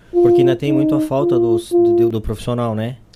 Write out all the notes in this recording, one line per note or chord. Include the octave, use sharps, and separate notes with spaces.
F4
D#4
F4
F4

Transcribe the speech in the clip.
Porque ainda tem muito a falta do, do profissional, né?